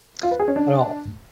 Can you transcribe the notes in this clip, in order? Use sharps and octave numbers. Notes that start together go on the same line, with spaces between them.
F4
B4
G#4
C#4
D4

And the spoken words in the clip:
Alors,